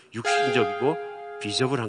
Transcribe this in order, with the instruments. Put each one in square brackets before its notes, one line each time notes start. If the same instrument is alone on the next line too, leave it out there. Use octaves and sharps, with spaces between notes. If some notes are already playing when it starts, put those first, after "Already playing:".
[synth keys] G#4 F5 G5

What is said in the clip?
육신적이고 비접을한